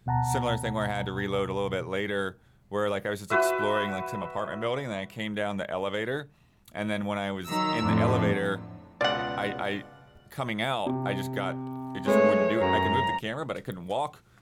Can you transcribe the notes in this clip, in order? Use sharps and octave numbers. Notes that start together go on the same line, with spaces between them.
D2 B2 F#5 A5 A#5
F#4 B4 E5
D#3 F#3 A#5 E6
F2 A2 D3
C#2 B2 F4 D5 F#5
C3
G#3 A3 B4 C#5
F#2 A#5